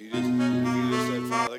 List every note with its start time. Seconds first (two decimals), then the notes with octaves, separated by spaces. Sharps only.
0.12 B2 D#4 F4
0.39 C#4 D#4
0.52 B2
0.65 A#3
0.91 A3
1.31 A#3